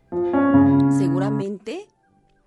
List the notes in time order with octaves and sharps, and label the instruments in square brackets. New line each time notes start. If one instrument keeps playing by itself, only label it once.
[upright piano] F3
C#4
C#3